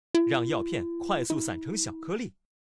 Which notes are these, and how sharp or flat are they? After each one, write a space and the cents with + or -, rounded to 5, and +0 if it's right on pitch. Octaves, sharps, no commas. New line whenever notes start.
E4 +45
E4 -35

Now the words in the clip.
让药片快速散成小颗粒，